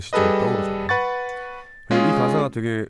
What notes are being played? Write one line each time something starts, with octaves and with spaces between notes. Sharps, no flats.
G3 G#4 A4 B4 D#5
B4 F#5 C#6 A6
G#3 C#4 F4 G#4